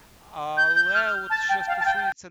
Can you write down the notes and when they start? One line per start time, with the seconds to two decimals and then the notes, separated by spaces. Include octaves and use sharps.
0.57 G6
0.75 G6
0.94 F6
1.30 A5
1.49 G5
1.68 F5
1.80 A5
1.85 G5